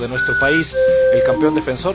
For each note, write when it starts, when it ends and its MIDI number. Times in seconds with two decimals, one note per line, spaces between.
0.15 0.59 90
0.74 1.33 72
1.35 1.59 63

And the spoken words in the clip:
de nuestro país. El campeón defensor